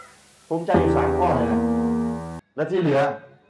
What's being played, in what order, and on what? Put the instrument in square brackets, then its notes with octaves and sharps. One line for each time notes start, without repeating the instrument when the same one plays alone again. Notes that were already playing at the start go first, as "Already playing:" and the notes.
[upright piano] E2 [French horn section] E3 D4 G4
[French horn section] A#3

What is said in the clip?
ภูมิใจอยู่สามข้อเลยนะแล้วที่เหลือ